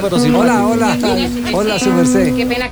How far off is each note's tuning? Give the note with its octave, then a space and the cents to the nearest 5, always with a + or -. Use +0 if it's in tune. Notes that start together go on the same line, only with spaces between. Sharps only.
B3 -30
B3 +40